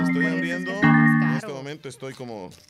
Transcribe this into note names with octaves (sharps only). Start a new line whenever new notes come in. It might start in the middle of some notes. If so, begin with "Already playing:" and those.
Already playing: F3 C4 A#6
C7
A#6
A#6
D#3 A#3 D4 A#6
A6
A#6